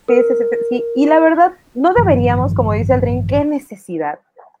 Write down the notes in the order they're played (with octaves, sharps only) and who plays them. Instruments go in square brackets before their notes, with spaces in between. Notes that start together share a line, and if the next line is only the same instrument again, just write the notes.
[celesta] A#4
[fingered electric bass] A1 G2 D#3 F3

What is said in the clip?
Sí, sí, sí, sí. Y la verdad, no deberíamos, como dice Aldrin, qué necesidad.